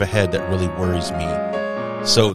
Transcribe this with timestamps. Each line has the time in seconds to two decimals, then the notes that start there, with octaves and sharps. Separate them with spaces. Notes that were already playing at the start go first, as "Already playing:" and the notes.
Already playing: F#3
0.12 F3 D#5
0.36 F#2 C#5
0.59 F3 C#5
0.83 G#3 D#5
0.93 F5
1.04 F#2 D#5
1.14 F5
1.24 D#5
1.30 G#3
1.53 G#3 C#5
1.76 A#2
1.99 G#3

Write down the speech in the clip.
ahead that really worries me. So